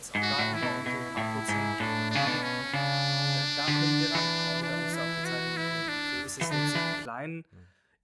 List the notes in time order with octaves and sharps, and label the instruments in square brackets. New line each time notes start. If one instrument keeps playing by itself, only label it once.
[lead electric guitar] G#2
[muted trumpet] F#4
[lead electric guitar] A2
[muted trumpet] E4
[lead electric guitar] B2
B2
A2
G#2
[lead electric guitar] A2 [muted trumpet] D4
[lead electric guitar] C#3 [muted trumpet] D4
[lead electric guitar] B2
[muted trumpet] C#4
[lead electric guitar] C#3 [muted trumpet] D4
[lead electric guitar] D3
E3
[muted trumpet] D4
E4
F#4
E4
D4
[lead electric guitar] E3
[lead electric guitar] D3 [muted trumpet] D4
[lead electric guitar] E3